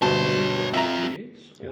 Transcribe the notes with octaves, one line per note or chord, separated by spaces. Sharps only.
D2 G2 B2 C#5 A5 C6
C4 F4 E5 A#5